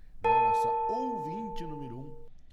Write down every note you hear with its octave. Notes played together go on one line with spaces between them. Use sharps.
A#4 A5